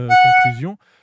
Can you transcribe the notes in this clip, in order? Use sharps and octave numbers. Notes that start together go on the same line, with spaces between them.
F#5